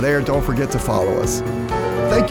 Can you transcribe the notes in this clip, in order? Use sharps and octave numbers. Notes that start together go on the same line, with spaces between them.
G2 F#4
F#3
F#3 G4
F#3
A#2
A#2
F#3 A4
A#4
A#2 D5
D#5